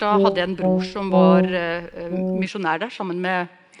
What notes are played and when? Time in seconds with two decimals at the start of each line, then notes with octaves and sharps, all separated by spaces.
0.12 G3
0.61 F#3
1.11 F#3
2.11 F#3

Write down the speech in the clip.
Da hadde jeg en bror som var misjonær der sammen med